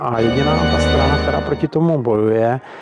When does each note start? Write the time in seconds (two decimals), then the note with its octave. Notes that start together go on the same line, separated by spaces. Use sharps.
0.15 D#2 G#3 B3 C4 D5 F#5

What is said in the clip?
A jediná ta strana, která proti tomu bojuje,